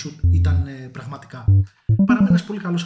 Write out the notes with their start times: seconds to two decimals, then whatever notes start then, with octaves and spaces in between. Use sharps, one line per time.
0.24 F2
1.48 G2
1.89 A2
1.99 G3
2.09 B3
2.20 G3
2.30 F3